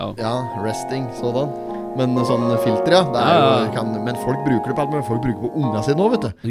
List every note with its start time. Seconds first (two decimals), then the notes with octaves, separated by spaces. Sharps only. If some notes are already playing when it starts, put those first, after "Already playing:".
0.18 C3 F3 A#3 A#5
0.35 A#5
0.51 G#5
0.68 C3 F3 A#3 F#5
0.92 D#5
1.17 A#2 G#3
1.67 A#2 G#3
2.16 A#2 F#3 A#3 C5
2.29 C#5
2.41 D#5
2.53 F5
2.65 A#2 F#3 A#3 F5
3.15 C3 F3 G#3 F#5
3.31 F#5
3.48 F#5
3.65 C3 F3 G#3
4.13 A#2 G#3 A#5
4.27 G#5
4.39 G#5
4.52 F#5
4.64 A#2 G#3 G#5
5.12 D#3 A#3
5.62 D#3 A#3
6.11 G#3